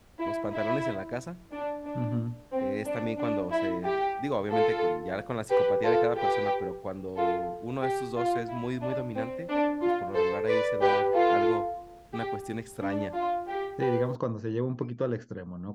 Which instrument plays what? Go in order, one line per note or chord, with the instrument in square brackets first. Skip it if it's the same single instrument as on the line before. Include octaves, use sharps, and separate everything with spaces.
[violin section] E4
E4
D4
D4
C4
D4
D4
E4
G4
F4 A4
G4 B4
F4 A4
G4 B4
F4 A4
G4
F4
E4
D4
C4
D4
F4
A4 C5
B4 D5
G4 B4
F4 A4
G4
D4
F4
G4
G4 B4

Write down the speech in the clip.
los pantalones en la casa, eh, es también cuando se, digo, obviamente con, ya con la psicopatía de cada persona, pero cuando uno de estos dos es muy, muy dominante, pues por lo regular ahí se da algo, una cuestión extraña. Sí, digamos cuando se lleva un poquito al extremo, ¿no?